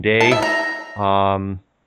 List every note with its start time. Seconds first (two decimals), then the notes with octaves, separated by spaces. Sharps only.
0.21 A5
0.32 E5
0.42 A#5